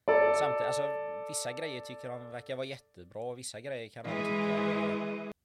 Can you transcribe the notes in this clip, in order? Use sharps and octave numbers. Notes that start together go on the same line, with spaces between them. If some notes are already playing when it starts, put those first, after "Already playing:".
A4 D5
E3 G#3